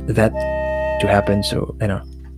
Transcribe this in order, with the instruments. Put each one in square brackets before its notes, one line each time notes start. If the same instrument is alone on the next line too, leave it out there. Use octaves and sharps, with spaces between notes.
[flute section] D#5 A5